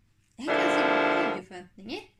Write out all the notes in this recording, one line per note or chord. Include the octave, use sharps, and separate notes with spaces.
D3 F3 G3 A#3 D4 E4